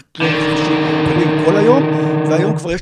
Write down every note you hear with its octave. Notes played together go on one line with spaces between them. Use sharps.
D3 D#3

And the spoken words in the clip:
כלי רכב אה, קלים כל היום, והיום כבר יש